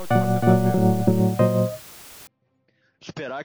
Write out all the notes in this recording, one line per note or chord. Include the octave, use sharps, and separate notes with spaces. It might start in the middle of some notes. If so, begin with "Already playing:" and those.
A#2 F#3 D5 F#5
A#2 F#3 D5 F#5
A2 F#3
A2 F#3
A#2 F#3 C5 D#5